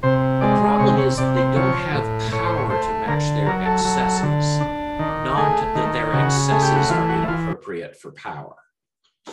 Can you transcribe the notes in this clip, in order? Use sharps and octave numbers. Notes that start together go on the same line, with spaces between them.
C3 C5
G#3 D5
C3 C#5
C#5
C3 D5
C5
F3 C#5
A2
A2 C#5
C5
C#5
A3 C5
D3 A#4
F#3 A#4
A4
F#3
D3
D4
D#3
A3 G#4
D#3
C#3 F#4
A3 G#4
G4
F#4
E3 F4
F#4
E3 F4